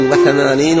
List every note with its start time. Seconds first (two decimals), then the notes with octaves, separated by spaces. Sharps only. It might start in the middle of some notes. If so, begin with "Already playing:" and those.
Already playing: G4
0.13 F4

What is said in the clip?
وثمانين